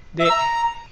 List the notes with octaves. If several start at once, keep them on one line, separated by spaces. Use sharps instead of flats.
E5
E6
A#5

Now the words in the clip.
で